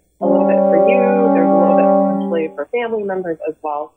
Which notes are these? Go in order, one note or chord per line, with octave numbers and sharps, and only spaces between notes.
G3 C#4